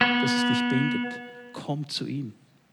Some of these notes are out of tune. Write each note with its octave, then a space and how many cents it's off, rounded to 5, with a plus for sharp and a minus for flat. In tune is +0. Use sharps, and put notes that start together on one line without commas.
B3 -25